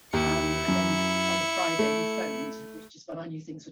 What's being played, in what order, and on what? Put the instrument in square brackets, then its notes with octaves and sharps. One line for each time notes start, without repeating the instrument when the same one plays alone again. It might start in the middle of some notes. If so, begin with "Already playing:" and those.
[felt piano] D#2 [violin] E4 C#7
[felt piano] F#2
A3